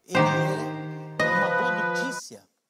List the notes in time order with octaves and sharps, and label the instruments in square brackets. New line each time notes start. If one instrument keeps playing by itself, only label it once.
[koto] D#3 G4 C5
[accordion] F3 B4 [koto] D#5